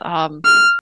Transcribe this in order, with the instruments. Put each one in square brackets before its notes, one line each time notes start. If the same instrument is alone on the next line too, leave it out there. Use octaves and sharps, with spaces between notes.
[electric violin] F6